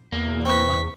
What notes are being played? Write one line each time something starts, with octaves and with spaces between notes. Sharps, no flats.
E2 A#3
C4 B4 C#6 B6